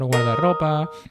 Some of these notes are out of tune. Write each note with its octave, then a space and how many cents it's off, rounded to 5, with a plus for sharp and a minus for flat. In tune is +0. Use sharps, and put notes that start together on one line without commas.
A#4 +0 D#5 +0